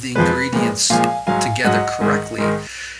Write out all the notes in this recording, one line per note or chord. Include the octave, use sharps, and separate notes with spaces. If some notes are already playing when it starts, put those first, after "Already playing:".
F2 F3 G#3 B4
A#2 F3 G#3
A#2 F3 G#3 F5 G#5
G#2 F#3 F5 G#5
G#2 F#3 D#5 F#5
G#2 D#3 G#3
G#2 D#3 G#3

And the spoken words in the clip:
the ingredients together correctly,